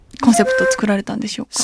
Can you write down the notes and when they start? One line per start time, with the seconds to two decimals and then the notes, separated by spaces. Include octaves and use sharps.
0.21 C#4
0.33 F5
0.44 C5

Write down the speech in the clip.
コンセプトを作られたんでしょうか？